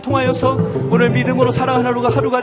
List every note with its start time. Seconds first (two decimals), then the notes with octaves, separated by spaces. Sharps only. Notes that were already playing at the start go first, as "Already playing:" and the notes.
0.10 A2
0.27 E3
0.43 A2 A4
0.59 E3
0.75 C3
0.92 F3
1.09 C3
1.25 F3
1.42 B2 A#4
1.75 B2 A#4
2.08 B2 A4